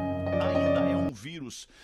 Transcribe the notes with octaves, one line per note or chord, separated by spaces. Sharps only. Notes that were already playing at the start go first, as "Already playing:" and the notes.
Already playing: F#2 C#3 F3 D#5 G#5
F#2
D#5
F3 D5
C#5
C#3 D#5
D5
F#2 D5